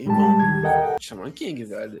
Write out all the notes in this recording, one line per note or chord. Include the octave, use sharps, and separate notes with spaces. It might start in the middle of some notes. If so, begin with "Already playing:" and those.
A2 G3 G#3 G4 A5
D2 D#3 G4 G#6
A4 A#4 D#5 F#5 G5